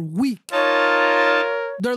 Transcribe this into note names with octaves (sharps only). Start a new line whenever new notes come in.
D#4 F4 A#4 C#5 A5